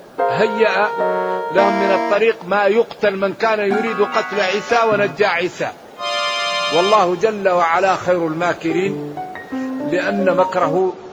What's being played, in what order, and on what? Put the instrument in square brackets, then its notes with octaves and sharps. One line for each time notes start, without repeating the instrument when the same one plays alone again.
[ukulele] G#4 C5 F5 [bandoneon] A#4
[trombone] F#3 [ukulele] A4 D#5
[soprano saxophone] A#3 [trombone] E4
[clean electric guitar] A#3 C4 F#4 [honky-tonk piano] F#5 G5 F6 [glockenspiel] G#6
[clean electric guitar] B3 [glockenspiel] C#6 D#6 E7
[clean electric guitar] A#5 [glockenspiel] F#6 B6 C#7
[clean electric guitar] D5 [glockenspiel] A5 F#7
[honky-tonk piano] F5 [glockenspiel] D#7
[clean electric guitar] C#3 C4 B4
[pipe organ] D5 F5 C6 D#6
[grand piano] G4
D3
F#5
A#6
C4
D4
F5
C#4
A#5
C#4